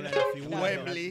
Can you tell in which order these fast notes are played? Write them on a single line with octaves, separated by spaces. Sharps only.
C#5 G#4 C5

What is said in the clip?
una de las figuras Wembley,